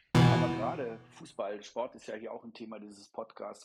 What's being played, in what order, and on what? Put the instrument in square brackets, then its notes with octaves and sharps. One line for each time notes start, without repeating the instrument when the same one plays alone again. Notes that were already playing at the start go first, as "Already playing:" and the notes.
[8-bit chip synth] B2 E3